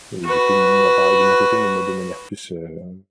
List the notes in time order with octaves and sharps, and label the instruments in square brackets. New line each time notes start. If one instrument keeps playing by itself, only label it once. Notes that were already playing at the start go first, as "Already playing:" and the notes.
[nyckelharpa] F#4 B4